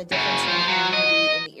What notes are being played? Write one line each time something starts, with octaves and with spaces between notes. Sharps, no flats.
F#2 C#3
F4 C5
F#3
D#5